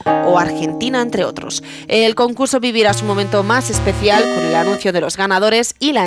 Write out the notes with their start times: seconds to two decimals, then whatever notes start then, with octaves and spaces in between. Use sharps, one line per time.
0.06 D#3 C#4 D#4 C#5
2.89 A#2
3.73 D2 A2
4.11 B3 G4 D#5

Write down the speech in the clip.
o Argentina, entre otros. El concurso vivirá su momento más especial con el anuncio de los ganadores y la